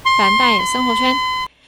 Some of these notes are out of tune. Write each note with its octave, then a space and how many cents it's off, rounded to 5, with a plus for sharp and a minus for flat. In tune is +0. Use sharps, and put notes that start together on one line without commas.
C6 +20
C6 -45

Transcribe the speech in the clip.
蓝带的生活圈。